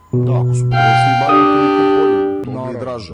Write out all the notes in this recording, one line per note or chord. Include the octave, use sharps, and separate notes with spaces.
B2
F5 G5
D4 G4 D#6